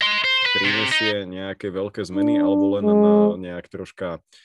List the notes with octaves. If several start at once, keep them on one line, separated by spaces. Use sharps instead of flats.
D#5 C6
C5
B4
C3
D#4
D4
G#3